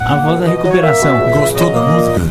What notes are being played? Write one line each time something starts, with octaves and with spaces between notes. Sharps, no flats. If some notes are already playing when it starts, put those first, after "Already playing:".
Already playing: F#5
A#3
D#2
B2 D#5
D#5
F#3
C#5
A#3 E5
B2
C#2
C#3
F#3 D#5
A#3
A#2